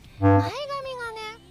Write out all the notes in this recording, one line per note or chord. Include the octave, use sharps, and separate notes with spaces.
G2